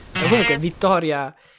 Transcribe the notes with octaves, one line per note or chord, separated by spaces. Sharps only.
F#3
C3
B2
A#3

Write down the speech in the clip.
eh, comunque vittoria